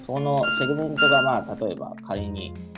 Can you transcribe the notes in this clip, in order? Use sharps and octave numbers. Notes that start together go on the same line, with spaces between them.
F6
F6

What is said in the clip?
そのセグメントがまあ例えば仮に